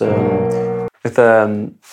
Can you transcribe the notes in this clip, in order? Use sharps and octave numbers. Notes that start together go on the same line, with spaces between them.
B1 B2 F#3 A#3